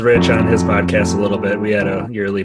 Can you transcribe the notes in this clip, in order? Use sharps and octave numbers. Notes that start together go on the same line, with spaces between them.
F2 A2 F#3 A3
A2 F#3 A3
C#2 C#3 E3 A3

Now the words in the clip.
Rich on his podcast a little bit. We had a yearly